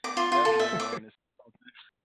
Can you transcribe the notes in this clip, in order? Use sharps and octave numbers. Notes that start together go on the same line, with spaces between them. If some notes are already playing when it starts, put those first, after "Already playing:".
D6
F4
F4
A4
E5
D6